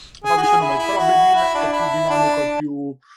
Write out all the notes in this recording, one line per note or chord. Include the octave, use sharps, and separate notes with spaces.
G#4
F#4
G#4
E4
E4
F#4
E4
D4
E4
D4